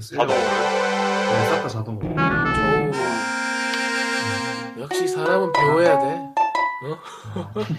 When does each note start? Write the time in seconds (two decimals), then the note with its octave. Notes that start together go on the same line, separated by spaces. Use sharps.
0.28 G3 A4 B4 C5 F#5 G5
2.03 D#3 F3
2.17 F#1 E3 G#3 C#4
2.30 C2 B2 E3 D4
2.45 A4
2.57 E1 D#3 A3
2.73 D#3 F3 G3
2.92 A#3 C4 A#4
4.91 F#4
5.26 B4
5.55 B5
5.86 C#4
6.37 A5
6.55 B5